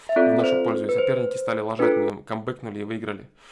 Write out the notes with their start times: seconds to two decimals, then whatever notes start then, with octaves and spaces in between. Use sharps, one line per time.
0.09 E5
0.16 C4 F4 A4 D5
0.44 C5
0.89 B4
0.98 C5
1.79 D4 F4 A4 B4